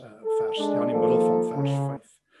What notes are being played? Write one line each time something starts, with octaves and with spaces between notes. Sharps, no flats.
A4
G#3 D4
D#3 F3 A#3 A4
C#3